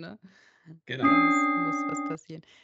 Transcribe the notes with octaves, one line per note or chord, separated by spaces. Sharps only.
C#4 D4 D#6 C7